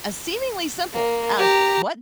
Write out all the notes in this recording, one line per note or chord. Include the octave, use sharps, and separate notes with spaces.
A#3
G4 A#5